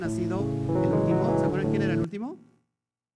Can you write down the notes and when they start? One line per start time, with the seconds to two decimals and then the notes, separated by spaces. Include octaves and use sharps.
0.05 A2
0.40 C#3
0.69 E3
0.75 F#3
0.93 G#3
1.11 F#3
1.28 E3
1.46 D3
1.64 A2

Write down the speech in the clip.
nacido el último. ¿Se acuerdan quién era el último?